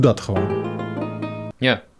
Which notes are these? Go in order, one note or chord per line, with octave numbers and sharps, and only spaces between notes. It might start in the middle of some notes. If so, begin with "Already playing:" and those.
Already playing: A#2 F#3
A2 E3 G#3 G4
G4
F4
F4
D4
D#4
D#4